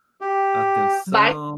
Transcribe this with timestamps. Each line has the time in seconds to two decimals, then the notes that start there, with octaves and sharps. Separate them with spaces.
0.21 G4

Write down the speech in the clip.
Atenção.